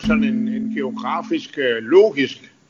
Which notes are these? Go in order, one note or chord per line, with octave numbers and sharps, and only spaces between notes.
A3 C4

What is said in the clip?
sådan en, en geografisk, uh, logisk